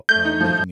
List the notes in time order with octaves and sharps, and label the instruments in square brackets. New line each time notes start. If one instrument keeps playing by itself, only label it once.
[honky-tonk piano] A3 [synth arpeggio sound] G6
[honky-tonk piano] D#4
F3